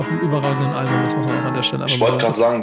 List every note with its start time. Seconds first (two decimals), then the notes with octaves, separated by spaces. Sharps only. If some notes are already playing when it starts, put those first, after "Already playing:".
0.01 A2 G#3 D#4
0.43 G#2 F#3 B3 F#4
0.86 G#2 D#3 G#3 D#4
1.28 D#3 A3 C#4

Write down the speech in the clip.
auch im überragenden Album, das muss man auch an der Stelle Ich wollte gerade sagen,